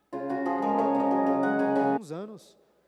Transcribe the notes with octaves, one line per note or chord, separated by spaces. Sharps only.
C#3 F4
C#3 F#4
F3 G#4
G#3 A#4
C#3 C#5
C#3
D#5
F#3
C#3
G#3 F#5
C#3 G#5
C#3 G#5